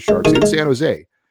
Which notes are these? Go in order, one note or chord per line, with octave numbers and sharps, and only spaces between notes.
G#3
D#3 G#4
A#4
G#3